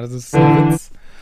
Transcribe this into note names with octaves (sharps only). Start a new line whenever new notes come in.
D3 E3